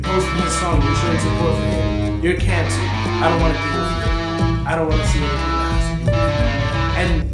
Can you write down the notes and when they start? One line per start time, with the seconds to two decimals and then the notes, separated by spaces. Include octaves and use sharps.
0.05 D3
0.20 E3
0.35 D3
0.50 E3
0.81 E3
0.95 D3
1.11 G#2
2.49 F#2
2.64 E2
2.78 F#2
2.93 A2
3.08 A2
3.23 C#3
3.39 C#3
3.54 E3
4.92 G#3
5.06 F#3
5.22 D3
5.37 E3
6.13 E3
6.28 D3
6.44 C#3
6.58 D3
6.73 E3
6.89 E3
6.94 F#3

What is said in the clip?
posted his song. You're showing support for him. You're canceled. I don't want to deal with you anymore. I don't want to see anything that has to do with you. And